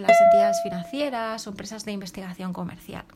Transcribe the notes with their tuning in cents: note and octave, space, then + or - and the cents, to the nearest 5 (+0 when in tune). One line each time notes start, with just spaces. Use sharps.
E5 +45